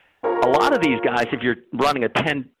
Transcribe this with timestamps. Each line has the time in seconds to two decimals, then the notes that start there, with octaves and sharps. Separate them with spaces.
0.23 F4 G#4 A#4 C#5 F5 A#5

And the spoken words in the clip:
a lot of these guys if you're running a 10